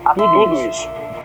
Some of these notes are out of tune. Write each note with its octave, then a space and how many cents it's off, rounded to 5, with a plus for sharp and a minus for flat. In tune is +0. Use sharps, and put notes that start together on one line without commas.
E5 +0 C6 -20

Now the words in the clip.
a tudo isso.